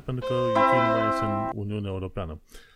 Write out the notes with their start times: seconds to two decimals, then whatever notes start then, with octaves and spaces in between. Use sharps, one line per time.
0.22 C5
0.55 C4 E4 E5